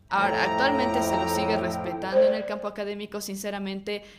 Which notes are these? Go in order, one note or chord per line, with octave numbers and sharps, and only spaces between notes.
F2 A2 A4 G5 A#5
C5 D5